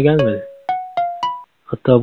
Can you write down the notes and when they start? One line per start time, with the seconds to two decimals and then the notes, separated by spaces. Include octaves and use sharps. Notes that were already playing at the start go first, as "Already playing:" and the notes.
0.19 C#5
0.69 F#5
0.97 F5
1.23 B5